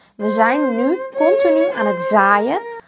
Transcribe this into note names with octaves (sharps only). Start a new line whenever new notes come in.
C5
C#5
C5
A#4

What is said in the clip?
We zijn nu continu aan het zaaien